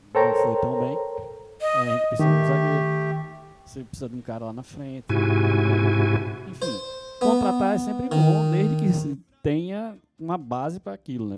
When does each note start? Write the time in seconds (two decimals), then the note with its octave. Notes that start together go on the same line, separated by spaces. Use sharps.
0.15 A4 A#4 C5 C#5 G5 A#5
1.61 D#5
2.19 D#3 A3 G4
5.09 G#2 C3 E4 F#4 G#5
6.62 C5
7.21 B3
8.12 D#3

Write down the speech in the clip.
não foi tão bem. É, a gente precisa de um zagueiro. Você precisa de um cara lá na frente também. Enfim, contratar é sempre bom, desde que se tenha uma base para aquilo, né?